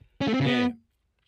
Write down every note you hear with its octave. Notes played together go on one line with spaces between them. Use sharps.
C#4
A3
C4
C#3
B3